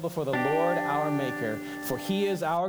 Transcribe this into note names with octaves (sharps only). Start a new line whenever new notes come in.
D4 G4